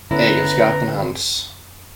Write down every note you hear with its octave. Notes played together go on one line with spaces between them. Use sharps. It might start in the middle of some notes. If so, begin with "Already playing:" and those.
D3 B3 C#4 E4 B4 A#5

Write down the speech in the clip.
egenskapene hans eh,